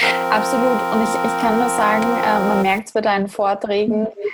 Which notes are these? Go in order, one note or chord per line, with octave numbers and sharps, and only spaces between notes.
F3 C4 A#4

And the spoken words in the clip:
Absolut. Und ich, ich kann nur sagen, äh, man merkt es bei deinen Vorträgen,